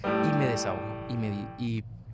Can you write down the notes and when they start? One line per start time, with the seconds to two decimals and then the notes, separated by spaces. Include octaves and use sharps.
0.04 A2 G3